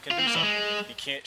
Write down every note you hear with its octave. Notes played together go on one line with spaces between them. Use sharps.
F4
C4
A#3
E3
G#3